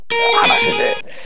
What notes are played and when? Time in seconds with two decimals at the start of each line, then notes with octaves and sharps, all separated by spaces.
0.12 A#4
0.32 G#4
0.44 B4
0.52 A#4
0.72 G#4